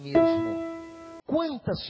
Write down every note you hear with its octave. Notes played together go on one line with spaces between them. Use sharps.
E4 E5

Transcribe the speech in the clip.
mesmo. Quantas